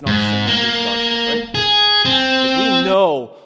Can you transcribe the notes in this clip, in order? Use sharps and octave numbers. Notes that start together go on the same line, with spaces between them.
G#2
A#3
G#4
C4